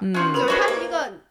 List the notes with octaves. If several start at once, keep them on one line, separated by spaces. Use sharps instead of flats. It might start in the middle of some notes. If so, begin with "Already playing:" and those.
C#4 F4 F#4 F#6 G6
A#4 B4 B5
G#3 F#4 C5 C#5 C#6 A#6
A#3